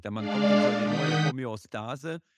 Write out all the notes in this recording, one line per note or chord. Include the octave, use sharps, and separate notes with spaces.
G#3 D4 D5 F5
D#3 F#5 D#6 G6 B6